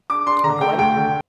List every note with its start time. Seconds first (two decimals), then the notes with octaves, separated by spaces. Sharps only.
0.10 D4 D6
0.26 D4 C6
0.44 D3 A#5
0.61 A3 G5
0.79 D2 G5
0.96 D3